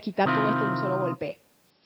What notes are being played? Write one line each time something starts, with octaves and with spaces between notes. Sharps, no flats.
C3 D#3 C4 E4 F4